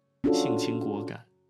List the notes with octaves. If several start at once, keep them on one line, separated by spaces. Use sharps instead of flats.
C#4 D4 F4 F#4 A4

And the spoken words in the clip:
性情果敢，